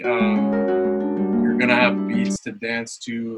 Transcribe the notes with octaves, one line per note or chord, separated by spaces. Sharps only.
F#4
G#3
C#4
A#4
F#4
G#3
D4
G3
A#3
G3
D4
G3
E4
G3